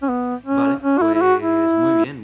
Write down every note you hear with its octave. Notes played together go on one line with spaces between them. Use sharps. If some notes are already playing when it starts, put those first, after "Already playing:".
C#4
B3
C#4
C#4
F#4
E4
E4
F#4
E4